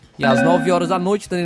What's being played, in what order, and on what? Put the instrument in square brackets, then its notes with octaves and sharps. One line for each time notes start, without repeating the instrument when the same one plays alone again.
[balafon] A#3
C#5
C4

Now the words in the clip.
E às 9 horas da noite